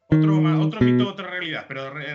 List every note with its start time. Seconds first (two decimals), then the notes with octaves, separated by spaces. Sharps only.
0.12 D#3
0.81 B2